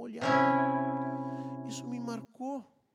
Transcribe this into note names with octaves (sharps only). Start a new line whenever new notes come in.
C3 C#4 E4